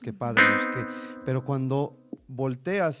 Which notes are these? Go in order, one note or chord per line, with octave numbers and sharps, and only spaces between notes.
B3 C4 D#4